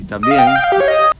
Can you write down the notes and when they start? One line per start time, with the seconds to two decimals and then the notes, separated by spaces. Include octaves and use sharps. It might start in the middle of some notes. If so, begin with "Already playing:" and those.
0.23 D#5
0.31 F5
0.39 G5
0.47 F5
0.56 G5
0.64 F5
0.72 G4
0.80 C#5
0.88 D#5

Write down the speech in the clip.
también,